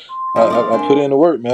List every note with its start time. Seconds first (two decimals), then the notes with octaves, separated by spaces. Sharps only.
0.09 C6
0.36 F3 D#5
0.50 D5 D#5 F5
0.73 D4 A#4 C5 G#5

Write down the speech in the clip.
I, I, I put in the work, man.